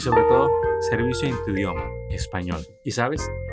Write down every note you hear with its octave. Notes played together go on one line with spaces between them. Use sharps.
A#4 A5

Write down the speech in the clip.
sobre todo servicio en tu idioma, español. ¿Y sabes?